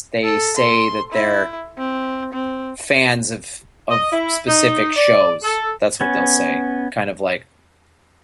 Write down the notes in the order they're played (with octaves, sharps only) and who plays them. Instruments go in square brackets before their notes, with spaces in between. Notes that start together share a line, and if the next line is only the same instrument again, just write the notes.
[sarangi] A4
C6
E4
C4
C4
[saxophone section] D#5
E4
D#4
D5
A4
[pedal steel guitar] B3 C#4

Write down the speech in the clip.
they say that they're fans of of specific shows. That's what they'll say. Kind of like,